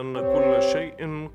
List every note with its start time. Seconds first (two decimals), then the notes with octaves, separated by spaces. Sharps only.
0.16 C4 G4 C#5